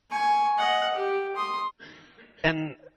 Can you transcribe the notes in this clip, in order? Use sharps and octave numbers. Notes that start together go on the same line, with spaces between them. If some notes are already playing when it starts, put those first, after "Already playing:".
G#5 C#6
D#5 F#5
G4
C6 D#6